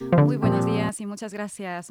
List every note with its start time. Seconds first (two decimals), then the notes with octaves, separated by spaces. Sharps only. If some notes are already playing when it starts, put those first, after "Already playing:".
Already playing: C3 A#3 G4
0.13 F3
0.18 D3
0.42 A#2 F3 C4 G4